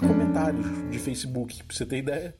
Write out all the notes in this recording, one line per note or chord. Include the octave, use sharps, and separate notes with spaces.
F2 C#4 D4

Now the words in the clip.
comentários de Facebook, pra você ter ideia.